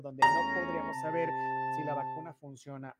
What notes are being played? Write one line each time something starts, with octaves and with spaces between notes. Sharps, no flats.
E2 A3 C#4 A#5
C3 A5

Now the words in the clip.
donde no podríamos saber si la vacuna funciona